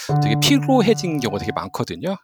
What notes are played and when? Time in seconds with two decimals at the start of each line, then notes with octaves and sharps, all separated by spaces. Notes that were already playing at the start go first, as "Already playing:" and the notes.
0.09 D3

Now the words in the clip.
되게 피로해진 경우가 되게 많거든요.